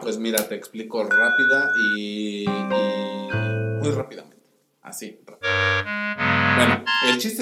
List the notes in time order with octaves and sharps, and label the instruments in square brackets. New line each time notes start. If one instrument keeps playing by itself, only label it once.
[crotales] F#6
[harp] G3 C4 D6
C5 A#5
A2 F#6 G6 D#7
[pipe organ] G2 A#4 C#5 D6
G#3
G2 C#3 F#3 G#3 B3
A5 A#5 C6 F6 G#6 A6